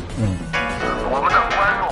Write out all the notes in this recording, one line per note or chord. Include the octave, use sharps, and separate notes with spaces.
F#4 B4 C#5 D5 F5 G#5
B1 A2 F#4
A#3 C4 F#4 G#4 G#5
C4 F4 D5 D#5 F#5 G#5
G3 A#3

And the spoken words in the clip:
嗯，我们的观众